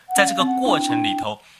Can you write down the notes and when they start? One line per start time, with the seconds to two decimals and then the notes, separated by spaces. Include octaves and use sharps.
0.10 F#5
0.16 C#4
0.28 F5
0.40 C4
0.46 F#5
0.64 D4 E4 G5
0.89 D4 E4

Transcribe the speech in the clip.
在这个过程里头，